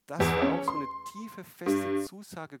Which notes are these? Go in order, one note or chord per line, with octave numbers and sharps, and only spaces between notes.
E2
C#4
C6
G2